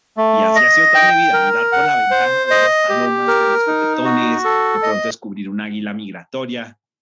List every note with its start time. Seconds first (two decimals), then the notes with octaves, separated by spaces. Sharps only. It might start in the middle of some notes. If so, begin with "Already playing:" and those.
0.17 A3
0.55 D#5
0.95 G5
1.33 A#4
1.72 F#5
2.11 C5
2.50 D#5
2.89 G4
3.28 A#4
3.67 D#4
4.05 F#4
4.44 A4
4.83 D#5